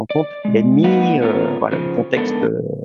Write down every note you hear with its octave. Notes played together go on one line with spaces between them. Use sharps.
D5
G#3
A#3 D#4 F#4 B4 F5 F#5
B3 C#4 F4 A4 A#4
C#3 F3
G#2 D3 B3 D4 A4 A#4